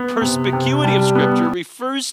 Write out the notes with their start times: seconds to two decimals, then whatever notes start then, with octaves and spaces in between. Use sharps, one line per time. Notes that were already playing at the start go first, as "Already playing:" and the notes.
Already playing: B3
0.21 C3
0.53 C3
0.84 G3 A5
1.15 B3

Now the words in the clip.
perspicuity of Scripture refers